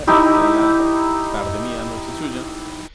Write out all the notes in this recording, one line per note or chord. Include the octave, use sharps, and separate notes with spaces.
D#4 E4 G4 E5